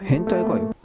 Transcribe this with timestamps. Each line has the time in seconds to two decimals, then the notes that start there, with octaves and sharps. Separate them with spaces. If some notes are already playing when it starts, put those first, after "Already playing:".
Already playing: G3
0.10 A3
0.27 A3
0.44 A#3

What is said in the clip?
変態かよ？